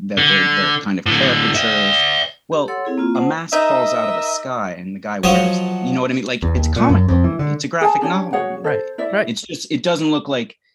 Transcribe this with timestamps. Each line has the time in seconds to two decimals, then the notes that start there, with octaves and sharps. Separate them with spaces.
0.18 D3
1.06 A2 D3
1.55 D5 E5
2.52 G4
2.68 A4 C#5 F#5 C6 E6
2.85 C4 E4 G#4
2.98 A#3 F4
3.15 C5 F#5 A5
3.53 D#4 A#4 D#5 E5
5.23 F3 F#3 C5 C#5 D#5
6.43 E2
6.56 D#2
6.76 A#2
6.89 F#2
7.08 F2
7.24 E3
7.39 D3
7.81 G#4 G#5 A5
8.02 C#4 D4 G4 C#5
8.33 F#4 G#4 C#5 F#5
8.64 A4 C5
8.98 E4 D5 E5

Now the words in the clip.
that they're they're kind of caricatures. Well, a mask falls out of a sky and the guy wears it. You know what I mean? Like it's a comic book movie. It's a graphic novel movie. Right. Right. It's just it doesn't look like